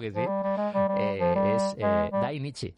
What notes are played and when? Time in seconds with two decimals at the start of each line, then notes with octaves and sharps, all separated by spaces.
0.16 F3
0.27 G3
0.43 G3
0.58 G#3
0.74 G3
0.89 G3
1.20 F3
1.36 G3
1.82 G#3
2.13 G3